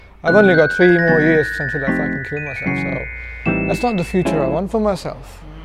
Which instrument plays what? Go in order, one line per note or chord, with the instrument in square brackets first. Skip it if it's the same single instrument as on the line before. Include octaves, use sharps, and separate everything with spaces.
[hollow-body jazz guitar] F2 C3 D#3 G#3 [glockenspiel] F#6
[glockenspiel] G6
G#6
A#6
[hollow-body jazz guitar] C#3 F#3 B3 D#4 F#4 [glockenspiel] A6
[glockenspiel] A#6
A6
[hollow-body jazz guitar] F3 A3 C4 D#4 G4 [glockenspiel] B6
[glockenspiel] D#7
D7
C#7
[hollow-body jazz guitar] F#2 C#3 E3 [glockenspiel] C7
[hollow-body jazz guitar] A2 E3 G3 C4 D#4 [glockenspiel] E7
[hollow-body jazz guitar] F3 G#3 C#4 E4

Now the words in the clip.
I've only got three more years until I fucking kill myself. So, that's not the future I want for myself.